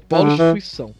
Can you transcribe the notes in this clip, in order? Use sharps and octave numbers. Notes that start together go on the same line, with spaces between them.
E3
D3
E3